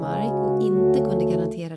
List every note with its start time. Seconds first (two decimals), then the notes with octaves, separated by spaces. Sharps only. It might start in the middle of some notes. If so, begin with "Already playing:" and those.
Already playing: C#2 C#3 G#3
0.27 F#4
0.68 D2 C#3 F#3 A3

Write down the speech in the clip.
mark och inte kunde garantera